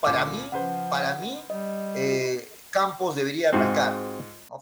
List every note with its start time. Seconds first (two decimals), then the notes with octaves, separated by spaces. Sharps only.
0.06 C#2 A#2 D3 D6
0.52 C#3 F3 B4 C5 F#5
1.50 G3 D#5
3.53 G#2 C4 F4 F#4 G#4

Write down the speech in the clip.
Para mí, para mí, eh, Campos debería arrancar. ¿no?